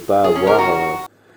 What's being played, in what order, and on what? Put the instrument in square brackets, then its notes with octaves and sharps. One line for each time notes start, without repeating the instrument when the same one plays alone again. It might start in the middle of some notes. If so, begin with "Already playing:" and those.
[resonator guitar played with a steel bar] G#4
C#4
A#4
F#4